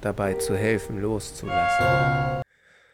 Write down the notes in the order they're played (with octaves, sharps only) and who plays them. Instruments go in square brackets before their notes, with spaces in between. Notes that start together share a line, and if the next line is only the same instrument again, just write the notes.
[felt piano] G4 A#4
[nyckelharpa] C#5 F5
[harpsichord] C#2 C5 [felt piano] B2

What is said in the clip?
dabei zu helfen, loszulassen.